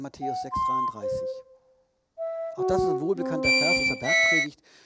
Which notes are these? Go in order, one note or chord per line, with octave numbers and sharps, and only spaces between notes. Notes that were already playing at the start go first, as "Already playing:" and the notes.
F#5
C6
C5
E5
F#4
C4
D7
E5 B6 C#7